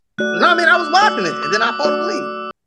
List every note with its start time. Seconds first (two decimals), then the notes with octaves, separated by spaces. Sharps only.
0.18 A3 F#4 D5 F#6
0.46 E6
0.74 D6
1.01 A3 F#4 D5 E6
1.43 D6
1.84 A3 F#4 D5 E6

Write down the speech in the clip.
No, I mean I was watching it and then I fall asleep.